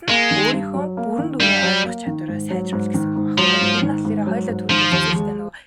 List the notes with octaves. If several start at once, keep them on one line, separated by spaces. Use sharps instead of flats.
G#3 A#3
D#3
G2
F#3
A#3
D#3
G2 G3
F#3
A#3
D#3
G#2
F#3
G#2
D#3
G#2
F3 F#3
G#2
D#3
G#2
F#3
G#2
D#3 F3
D#2
G#3